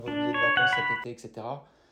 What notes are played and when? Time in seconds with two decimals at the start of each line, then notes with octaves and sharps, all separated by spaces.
0.08 D4
0.34 C#5
0.57 F#5
0.73 B5